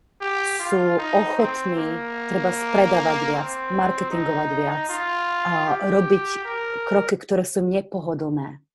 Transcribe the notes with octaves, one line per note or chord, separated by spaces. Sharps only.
G4
F4
D#4
C4
A#3
C4
D#4
F4
G4
A#4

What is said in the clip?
sú ochotní treba spredávať viac, marketingovať viac, a robiť kroky, ktoré sú nepohodlné.